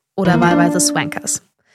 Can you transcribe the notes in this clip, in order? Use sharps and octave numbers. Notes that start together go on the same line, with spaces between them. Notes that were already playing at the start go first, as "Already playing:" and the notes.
E3
A#3
F4
D4